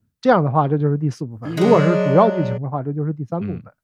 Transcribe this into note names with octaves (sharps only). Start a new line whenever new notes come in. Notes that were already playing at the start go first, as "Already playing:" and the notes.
F#3 G#3 D4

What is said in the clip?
这样的话，这就是第四部分。如果是主要剧情的话，这就是第三部分。